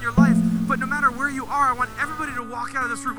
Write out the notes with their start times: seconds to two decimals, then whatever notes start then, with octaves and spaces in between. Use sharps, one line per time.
0.17 F3 A3 A#3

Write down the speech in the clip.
your life. But no matter where you are, I want everybody to walk out of this room